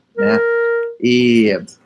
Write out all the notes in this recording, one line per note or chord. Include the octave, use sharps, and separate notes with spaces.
A#4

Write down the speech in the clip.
né? E